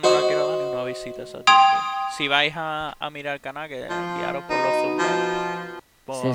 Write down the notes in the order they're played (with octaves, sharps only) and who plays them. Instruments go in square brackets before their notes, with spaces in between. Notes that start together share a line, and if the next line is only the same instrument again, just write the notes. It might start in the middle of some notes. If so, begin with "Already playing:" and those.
[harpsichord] F#4 C5 D#5
[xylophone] G5 C6 D#6 G#6 D7 F7
[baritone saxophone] F3
[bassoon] B2 [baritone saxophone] D#4
[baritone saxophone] F3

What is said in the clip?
no le quiero dar ni una visita a esa tía, tío. Si vais a, a mirar el canal, que guiaros por los thumbnails. Sí,